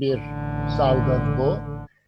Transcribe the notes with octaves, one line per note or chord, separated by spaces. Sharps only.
A1 D3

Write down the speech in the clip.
bir salgın bu.